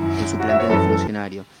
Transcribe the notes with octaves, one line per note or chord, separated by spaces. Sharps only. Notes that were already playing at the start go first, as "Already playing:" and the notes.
Already playing: F#2 D#3 F#3 E4
F#4
E5
C#5
F#2 E3 A4
A4